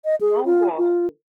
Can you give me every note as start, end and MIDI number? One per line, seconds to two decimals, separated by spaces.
0.05 0.15 75
0.21 0.41 68
0.46 0.68 65
0.78 1.06 65